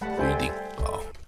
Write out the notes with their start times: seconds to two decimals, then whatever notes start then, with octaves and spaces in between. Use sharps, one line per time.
0.01 G3 A3 F#5 A5 B5
0.17 A4 C5 E5 G5 G#5
0.78 A4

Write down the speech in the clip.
不一定啊、